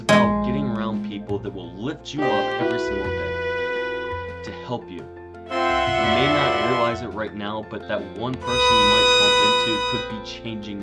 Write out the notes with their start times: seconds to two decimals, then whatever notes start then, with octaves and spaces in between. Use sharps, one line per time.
0.09 G#3
2.19 D4 G4 C5 D#5
2.61 E4 F#4 B4
4.04 B5
5.51 C4 F4 E5 F#5 C6 E6
5.95 C#2 B2 D5
8.45 B4 B5 D#6